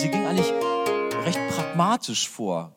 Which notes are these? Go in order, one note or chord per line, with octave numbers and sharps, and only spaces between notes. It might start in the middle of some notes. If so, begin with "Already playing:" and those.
Already playing: C#4 D#4
G#4
A#3 A#4
F4
G#3
A#2
C#4
D#3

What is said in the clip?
Sie ging eigentlich recht pragmatisch vor.